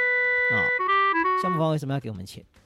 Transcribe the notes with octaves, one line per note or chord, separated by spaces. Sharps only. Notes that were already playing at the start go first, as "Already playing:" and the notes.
Already playing: B4
F#4
G4
E4
F#4
F#4